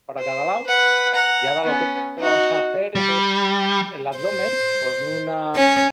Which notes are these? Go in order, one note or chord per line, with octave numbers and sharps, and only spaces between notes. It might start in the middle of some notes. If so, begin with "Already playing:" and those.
C5
B4 F#5
F#5 A#5
B3 C#4
D#4 F#4
G3
C5
C#4